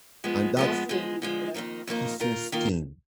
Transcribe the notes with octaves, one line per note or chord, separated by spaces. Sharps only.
F3 G#3 B3
F3 G#3 B3
D3 F3 G#3
D3 F3 G#3
F2 D#3 A#3 D#4
F2 D#3 A#3 D#4
D#3 A#3 F4 A#4
D#3 A#3 F4 A#4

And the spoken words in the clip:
And What phrase is there? kissing skin.